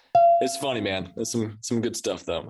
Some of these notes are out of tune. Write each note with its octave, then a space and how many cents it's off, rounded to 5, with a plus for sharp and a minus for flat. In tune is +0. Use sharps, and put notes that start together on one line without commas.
F5 -35